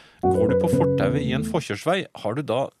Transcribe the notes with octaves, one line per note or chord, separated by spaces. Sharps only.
F#2 F#4
B4
F#2 B4
B4
C#3 B4
E2
A3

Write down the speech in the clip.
går du på fortauet i en forkjørsvei, har du da